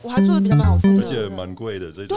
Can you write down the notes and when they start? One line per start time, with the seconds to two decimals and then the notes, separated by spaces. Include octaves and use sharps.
0.17 G3
0.52 D3
0.64 F2
0.84 G3